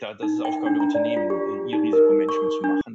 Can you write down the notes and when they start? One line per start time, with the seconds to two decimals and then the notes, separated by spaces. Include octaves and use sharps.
0.23 D#4
0.45 G5
0.66 D4
0.80 A#5
0.95 D5
1.17 F4
1.30 G4
1.73 D#4
1.93 A#4
2.29 C#6
2.64 D4